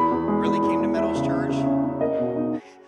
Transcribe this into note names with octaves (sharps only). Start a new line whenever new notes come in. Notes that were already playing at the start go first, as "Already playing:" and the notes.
Already playing: E2 B5
E2
G#3
E2
E2
G#3
E2 E5
C#3
C#4
C#3
C#4
C#4
A#3 D#5
B2
D#4